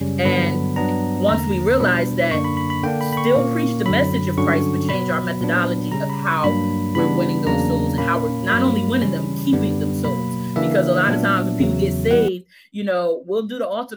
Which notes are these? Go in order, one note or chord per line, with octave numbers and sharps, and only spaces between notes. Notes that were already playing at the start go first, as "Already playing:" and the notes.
Already playing: F#2 C#3 G3 C#4
G2 D3 F#3 B3 D4 B5
G2 F#3 B3 D4 A#5
E2 D3 A#3 A#5
B2 G3 B3 D4 B5
F#2 D3 A#3 D4 C#6
B5
B5
B5
D3 A#3 D4 G5
B5
B5
C#6
A#2 A#3 C#4
F#2 D3 F#3 B5
G2 D3 F#3 C#4 C#6
B2 F#3 B3 B5
A#2 F#3 B3 D4
C#3 G3 C#4 A#5
B5
C#6
G2 F#3 A#3 D4 B5
C#3 E3 G3 B3 D4 B5
E2 C#3 F#3 A#3 D4 A#5
A#2 A#3 C#4 B5
G2 F#3 A#3 B5
C#3 E3 G3 C#4
F#2 D3 G3 B3 D4
B2 F#3 A#3 B5
C#3 E3 A#3 D4 E5
A#2 F#3 B3 D4
E2 C#3 F#3
E3 G3 B3 F#5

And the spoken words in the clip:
And once we realize that, still preach the message of Christ, but change our methodology of how we're winning those souls and how we're not only winning them, keeping them souls. Because a lot of times when people get saved, you know, we'll do the altar